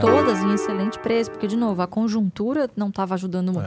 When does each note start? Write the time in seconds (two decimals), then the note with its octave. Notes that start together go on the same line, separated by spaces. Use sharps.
0.06 D#4 F#4 G4 A4 C#6